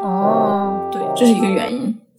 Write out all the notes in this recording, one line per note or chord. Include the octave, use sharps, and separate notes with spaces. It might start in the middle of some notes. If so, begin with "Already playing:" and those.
Already playing: G4
C3 D#3 F#3
F2
C3 D#3 F#3
G2 A4